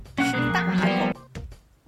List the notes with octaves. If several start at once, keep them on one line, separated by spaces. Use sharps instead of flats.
B1 G#2 A#3 C#4 F#5 F#6
B2 G#3 A#3 D4 G#4 F#6
F2
F#3
F3 G3 A#3 B3 G4